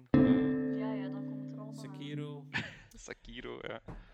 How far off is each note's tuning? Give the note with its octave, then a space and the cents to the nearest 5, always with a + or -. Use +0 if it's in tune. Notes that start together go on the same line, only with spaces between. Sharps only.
D3 +0 C4 -15